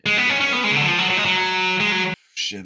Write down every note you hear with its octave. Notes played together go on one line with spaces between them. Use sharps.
G#3
B3
C#4
C#4
B3
G#3
C#3
D3
F#3
F3
F#3
F#3
G#3
F#3
G#3
F#3